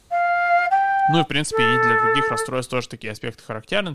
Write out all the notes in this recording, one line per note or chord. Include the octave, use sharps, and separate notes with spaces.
F5
G5
A4